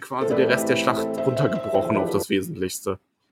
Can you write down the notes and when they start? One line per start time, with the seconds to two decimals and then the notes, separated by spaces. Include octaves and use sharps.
0.21 A2 E3 A3 C4 E4 A4 C5
0.30 B4 D5
0.40 A4 C5
0.50 G4 B4
0.97 A4 C5
1.18 C5 E5
1.36 C5 E5
1.55 C5 E5
1.74 E2 D3 F3 C5 E5
1.95 G4 B4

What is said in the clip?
quasi der Rest der Schlacht runtergebrochen auf das Wesentlichste.